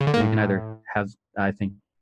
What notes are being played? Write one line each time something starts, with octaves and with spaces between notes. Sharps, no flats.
C#3
D3
A#3
A2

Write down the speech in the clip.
Because you can either have i think